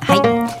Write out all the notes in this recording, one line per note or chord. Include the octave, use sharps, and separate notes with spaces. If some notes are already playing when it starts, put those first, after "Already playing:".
C#4
A#3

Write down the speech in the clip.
はい。